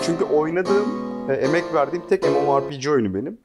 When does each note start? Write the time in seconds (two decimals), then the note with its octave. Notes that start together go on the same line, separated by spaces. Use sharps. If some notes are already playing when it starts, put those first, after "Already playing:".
Already playing: C3 D#3 F#3 A3 D4 C5
0.65 B2 G#3 C#4 C#5
1.44 A2 F3 A#3 D4
2.22 C#3 F3 A3 B4